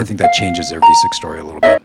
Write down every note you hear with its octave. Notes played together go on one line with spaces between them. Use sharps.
F5
A#5
D#4 C#5 D#5 E5